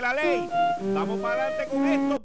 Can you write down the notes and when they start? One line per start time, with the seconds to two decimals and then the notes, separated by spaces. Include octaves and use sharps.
0.23 F4
0.52 F5
0.81 G3
1.21 D#5
1.71 C#4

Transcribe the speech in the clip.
la ley, vamos para adelante con esto